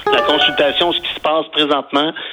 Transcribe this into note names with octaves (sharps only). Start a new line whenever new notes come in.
G#4
D5
F#5
F#5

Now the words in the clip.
La consultation, ce qui se passe présentement,